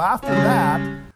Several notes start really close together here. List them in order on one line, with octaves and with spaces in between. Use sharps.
C#4 C#3 G3 G#3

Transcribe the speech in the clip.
after that,